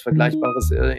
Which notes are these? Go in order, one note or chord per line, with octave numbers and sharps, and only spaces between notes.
D#3
D#4
D#6
D#2
A#1